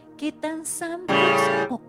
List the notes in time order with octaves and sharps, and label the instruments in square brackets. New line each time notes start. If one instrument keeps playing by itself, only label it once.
[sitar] A2 C#3 G3